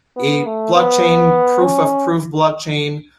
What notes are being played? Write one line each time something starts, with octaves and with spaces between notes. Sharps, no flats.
B3
A3
B3
C#4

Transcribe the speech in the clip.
a blockchain proof of proof blockchain.